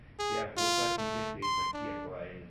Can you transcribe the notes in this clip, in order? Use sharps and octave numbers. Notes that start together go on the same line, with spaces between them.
G#4
F4
A3
C6
D4